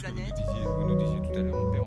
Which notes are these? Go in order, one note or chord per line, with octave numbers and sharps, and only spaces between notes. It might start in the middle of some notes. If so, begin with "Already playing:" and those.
Already playing: C3
G1
D#5
G2
C#5
D#3
B4
F#3 C#5
D#2
F#3
G#2 B4